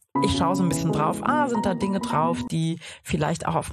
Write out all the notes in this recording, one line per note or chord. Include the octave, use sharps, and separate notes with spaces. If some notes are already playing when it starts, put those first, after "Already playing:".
C#3 B5
C#3
C#3
E3
G#3
G#3
B2
B2
A#5
A#3
A#3 B5
A#3 B5
A#5
B2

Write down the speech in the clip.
ich schaue so ein bisschen drauf, ah, sind da Dinge drauf, die vielleicht auch auf